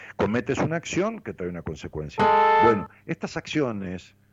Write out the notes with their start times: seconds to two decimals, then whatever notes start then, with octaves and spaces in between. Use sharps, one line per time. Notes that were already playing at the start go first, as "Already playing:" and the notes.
2.19 G#3 A4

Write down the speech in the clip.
Cometes una acción que trae una consecuencia. Bueno, estas acciones